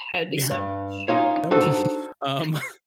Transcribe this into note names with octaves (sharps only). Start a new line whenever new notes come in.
G2
C#4 D#4 F4 C#5
D4 D#4 F#4 A4 C5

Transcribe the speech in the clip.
I'd be yeah. so that would have been. Um,